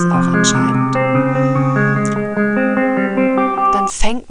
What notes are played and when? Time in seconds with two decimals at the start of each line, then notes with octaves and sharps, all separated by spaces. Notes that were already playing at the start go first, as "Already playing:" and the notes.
Already playing: F3
0.14 C3
0.34 G#3
0.55 C3
0.75 C3
0.95 C4
1.15 C#3
1.35 C4
1.55 C#3
1.76 G#3
1.96 G#3
2.16 G#3
2.37 G#3
2.57 C4
2.77 C4
2.97 G3
3.17 C4
3.38 G4
3.58 G4